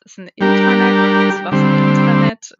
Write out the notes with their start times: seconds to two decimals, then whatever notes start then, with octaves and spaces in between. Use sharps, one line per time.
0.41 G3 D4 G4 A#4
1.52 D3 G3 C4